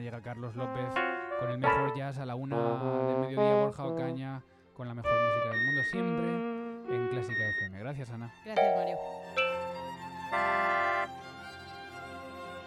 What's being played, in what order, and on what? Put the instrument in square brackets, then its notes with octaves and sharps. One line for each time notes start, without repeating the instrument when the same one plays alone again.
[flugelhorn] C4
[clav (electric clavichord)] F4 F#4 C#5
[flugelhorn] D5
[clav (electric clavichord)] C#4 A#4 [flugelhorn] A4 [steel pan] D5 A5 B5
[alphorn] A#2
C3
G#3
E3
[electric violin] D5
A#6
A#3
F#4
A#6
[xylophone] A#4 C#5 D#5 E5 F#5 G5
C5 E6 D7 E7 F#7
[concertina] F4 G4 D5 E5 F5